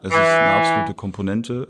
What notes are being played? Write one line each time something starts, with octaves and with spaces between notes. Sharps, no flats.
E3